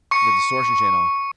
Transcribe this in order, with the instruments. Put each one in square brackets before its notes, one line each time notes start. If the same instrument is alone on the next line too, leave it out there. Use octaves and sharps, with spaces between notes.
[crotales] C#6 C#7